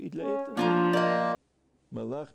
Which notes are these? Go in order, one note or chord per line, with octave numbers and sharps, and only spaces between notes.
C#4
F3 A#3 D4 F4 A#5
A#2 A#3 D5 D#5